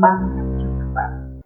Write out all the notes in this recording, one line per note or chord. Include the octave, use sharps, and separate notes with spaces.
C2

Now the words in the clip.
ban cho các bạn.